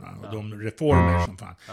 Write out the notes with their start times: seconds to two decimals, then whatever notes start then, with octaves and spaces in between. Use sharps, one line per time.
0.90 F2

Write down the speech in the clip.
Va? Och de reformer som fanns.